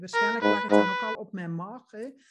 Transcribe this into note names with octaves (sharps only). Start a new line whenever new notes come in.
A#4
G#2 B4
G#2 B4